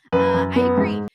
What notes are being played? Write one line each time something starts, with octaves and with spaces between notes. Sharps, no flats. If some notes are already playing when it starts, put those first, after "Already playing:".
F#2 B4
F#2
B3
G#2